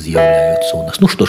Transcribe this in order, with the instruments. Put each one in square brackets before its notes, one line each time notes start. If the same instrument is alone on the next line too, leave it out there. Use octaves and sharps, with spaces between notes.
[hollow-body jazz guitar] B4 E5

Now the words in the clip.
з'яўляюцца ў нас. Ну што